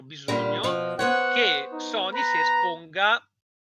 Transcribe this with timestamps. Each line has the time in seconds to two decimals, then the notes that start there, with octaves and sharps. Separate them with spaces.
0.28 A#2 D3 G3
0.63 B2 F3
0.99 B3 C5 C#5 F#5
1.72 D#4
2.14 B4 A#5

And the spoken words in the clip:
bisogno, che Sony si esponga